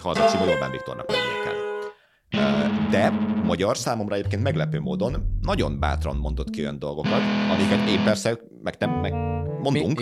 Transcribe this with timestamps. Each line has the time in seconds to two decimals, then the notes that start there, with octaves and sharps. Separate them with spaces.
0.15 G3 A3
0.48 C5
1.09 G#3 B4
2.34 A2 G#3
4.25 G2
4.50 D#3
4.84 F#3
5.09 F#1
5.79 D#2
6.12 B1
6.47 A3
7.05 G#3 B3
8.83 D3 E3 B3
8.96 F2
9.12 A#3
9.44 E3